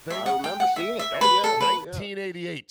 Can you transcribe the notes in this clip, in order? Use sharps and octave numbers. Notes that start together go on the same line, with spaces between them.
E5
F#5
G5
F#5
E5
E5
B4
A4
B4